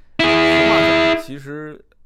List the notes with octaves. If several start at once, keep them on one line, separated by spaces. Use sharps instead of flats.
E4 G#4